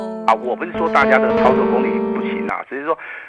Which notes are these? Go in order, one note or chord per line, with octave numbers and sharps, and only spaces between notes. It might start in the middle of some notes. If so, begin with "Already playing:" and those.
Already playing: A3
A3
A3
A#3
A3
G3
A3